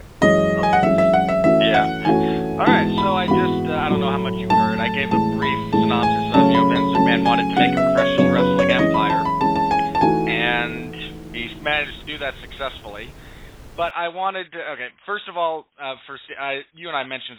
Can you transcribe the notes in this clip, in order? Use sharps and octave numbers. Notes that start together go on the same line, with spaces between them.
F#2 E3 G#3 C#4 D#5
G#5
F#5
F#2 E3 G#3 C#4 E5
E5
F#5
E5
E3 A3 C#4 F#4 E5
F#5
E3 A3 C#4 F#4 G#5
G#2 E3 B3 F#4 A5
B5
G#2 E3 B3 F#4 B5
A2 F#3 A3
A2 F#3 A3 A5
A2 E3 G#3 A5
B5
A2 E3 G#3 A5
G#5
C#3 F#3 A3 C#4 A5
B5
B5
C#3 F#3 A3 C#4 A5
G#5
C#3 F#3 B3 F#5
E5
C#5
C#3 F#3 B3 C#5
B4
C#5
C#5
E3 G#3 C#4 E4 D#5
B5
A5
B5
E3 G#3 C#4 E4 A5
A5
G#5
A5
E3 A3 D#4 F#4 G#5